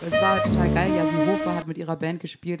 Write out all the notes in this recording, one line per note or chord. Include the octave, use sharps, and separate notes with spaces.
D#5
D2
D#4